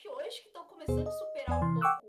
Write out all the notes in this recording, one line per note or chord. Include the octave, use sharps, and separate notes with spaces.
D#2 B2 B3 G#4 C5
D#5
E2 B3 D5 G#5
C3 E3 C6
F#5 G5 C#6 D6 E6 F#6